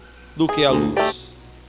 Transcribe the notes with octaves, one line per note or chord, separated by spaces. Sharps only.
G#4
D2
A3 G4 D5